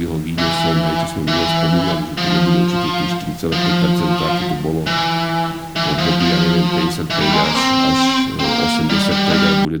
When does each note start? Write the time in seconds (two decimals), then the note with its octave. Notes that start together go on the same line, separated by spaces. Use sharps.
0.38 E3
1.28 E3
2.18 F3
3.52 F3
4.87 E3
5.76 E3
5.98 F3
6.20 F3
7.10 E3
7.21 G3
7.32 G#3
7.44 A#3
7.55 C4
8.39 C4
8.44 A#3
8.89 G3
9.11 G3
9.30 G#3
9.34 G3